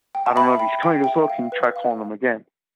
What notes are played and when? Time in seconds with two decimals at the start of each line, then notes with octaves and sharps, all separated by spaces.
0.15 G5
0.26 A5
0.36 E5 B5
0.59 G5
0.83 G5
1.04 E5 G5
1.30 F5
1.52 B4
1.76 F5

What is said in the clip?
I don't know if he's coming. He goes, oh, can you try calling him again?